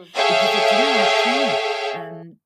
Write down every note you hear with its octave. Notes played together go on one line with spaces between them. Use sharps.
G#4 A4 C#5 E5 F5 G5